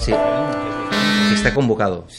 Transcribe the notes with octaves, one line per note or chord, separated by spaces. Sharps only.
C3 E3 D4 D5 E5 A5
G#3 A3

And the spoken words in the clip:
Sí, referéndum, que es diferente. que está convocado.